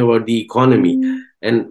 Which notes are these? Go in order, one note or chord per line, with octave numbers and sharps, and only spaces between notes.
C4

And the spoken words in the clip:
about the economy. And